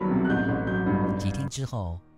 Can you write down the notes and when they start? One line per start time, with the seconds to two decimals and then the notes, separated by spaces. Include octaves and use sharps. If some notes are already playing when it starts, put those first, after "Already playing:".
Already playing: C2 D#3 F#3 B3 A5 B5
0.11 C3
0.25 F#6
0.30 A1 G6
0.48 A1
0.67 F#3 G6
0.86 G2
1.04 G2